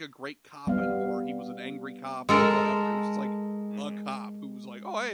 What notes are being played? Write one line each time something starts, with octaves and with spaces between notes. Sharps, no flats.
G3 B3 F5
G#3 A4 A#4